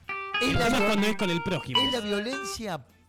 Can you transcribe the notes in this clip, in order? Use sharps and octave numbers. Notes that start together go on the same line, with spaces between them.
G4
G#4
F5
A4
G3
A#4
B5
G#3
G4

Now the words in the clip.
es la cuando es con el prójimo. es la violencia...